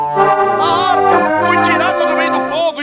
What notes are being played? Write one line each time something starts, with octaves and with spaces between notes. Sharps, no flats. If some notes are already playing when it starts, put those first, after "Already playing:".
Already playing: D3
G#3 G4
A#2
G2
G2
G#2 F4
D#4
G#2
F4
C4
C4
C4
C3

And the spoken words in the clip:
A arca foi tirada do meio do povo